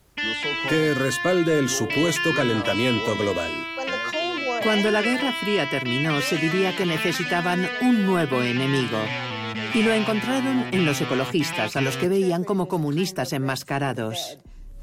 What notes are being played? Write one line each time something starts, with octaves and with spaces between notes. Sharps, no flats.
D4
E4
F4
E4
F4
E4
E4
F4
F4
E4
E4
F4
D4
E4
D4
E4
E4
B3
C4
B3
A3
F3
E3
F3
A3
B3
C4
B3
A3
G3
F3
D3
B2
A2
A2
C3
B2
C3
B2
B2
C3
B2
E3
F3
C3